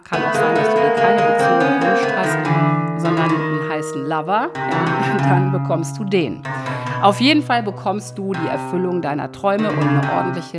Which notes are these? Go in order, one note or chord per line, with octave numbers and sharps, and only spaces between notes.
A3 B3
G#3 A#3
A3 B3
G#3 A#3
G#3 A#3
G#3 A#3
A#3 C4
B3 C#4
A#3 C4
A3 B3
D#3 F3
D3 E3
F3
E3
D#3
C3
E3 F#3
C3
C3
C#3
C3
B2
B2
C3
D#3
D3
C#3
C3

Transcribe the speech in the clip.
kann auch sein, dass du dir keine Beziehung gewünscht hast, sondern einen heißen Lover, ja, dann bekommst du den. Auf jeden Fall bekommst du die Erfüllung deiner Träume und eine ordentliche